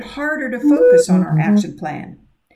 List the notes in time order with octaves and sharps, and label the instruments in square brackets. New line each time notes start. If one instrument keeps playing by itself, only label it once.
[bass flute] D4
B4
F#3
D#3
G#3